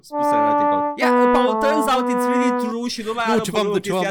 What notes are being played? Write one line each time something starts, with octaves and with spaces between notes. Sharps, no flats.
D4
B3
A3
B3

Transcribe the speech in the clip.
spuse în articol. Yeah, Paul, turns out it's really true și lumea Nu, are ceva, părut ceva, chestia